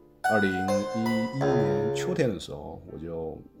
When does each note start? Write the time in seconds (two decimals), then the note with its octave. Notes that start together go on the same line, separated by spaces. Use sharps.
0.24 F#5
0.68 C5
1.06 B5
1.41 C#2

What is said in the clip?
二零一一年秋天的时候，我就